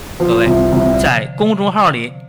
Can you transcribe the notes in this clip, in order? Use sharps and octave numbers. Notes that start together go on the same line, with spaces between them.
F3
C2
C2